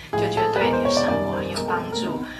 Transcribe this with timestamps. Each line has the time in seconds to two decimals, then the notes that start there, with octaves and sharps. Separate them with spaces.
0.13 A2 F3 G#3 G#4
0.37 A4
0.56 B4
0.61 E2 B2 G#3 A#4
0.73 C5
0.85 C#5
0.97 D5
1.08 F#2 D#3 G3 D5
1.33 C5
1.56 B2 G#3 A#4
1.68 A4
1.80 A4
1.92 A#4
2.04 C3 D#3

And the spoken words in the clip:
就觉得对你的生活很有帮助，